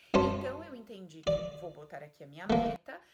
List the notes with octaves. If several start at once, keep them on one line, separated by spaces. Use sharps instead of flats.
F#2 C#4 C5 A5
D5
A3 A#3